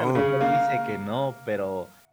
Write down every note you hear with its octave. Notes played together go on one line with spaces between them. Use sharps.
C#3
A#3